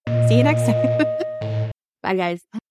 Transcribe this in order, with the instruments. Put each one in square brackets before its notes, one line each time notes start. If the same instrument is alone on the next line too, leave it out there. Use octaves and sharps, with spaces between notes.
[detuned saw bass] A#2 [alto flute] D#5
[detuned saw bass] A2